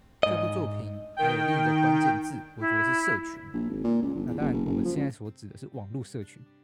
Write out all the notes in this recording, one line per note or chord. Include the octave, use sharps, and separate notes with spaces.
G#2 D#5
D#3 G5
E4
A#1
G#1
A#2
C#2
G1
E2
F#1
F#1
F#1
F3
C#2